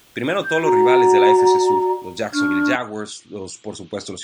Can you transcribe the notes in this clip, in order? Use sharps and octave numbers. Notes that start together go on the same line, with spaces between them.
G6
F#4 D5 A#5
D4 C#6 F6